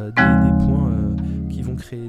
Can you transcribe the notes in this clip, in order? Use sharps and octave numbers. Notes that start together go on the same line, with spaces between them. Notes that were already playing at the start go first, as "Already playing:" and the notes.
D#2 C#3 F3 G#3 C4